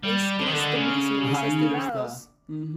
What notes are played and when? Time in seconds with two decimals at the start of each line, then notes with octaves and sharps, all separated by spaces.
0.03 G3
0.39 D3
0.46 D#3
0.53 D3
0.74 C#3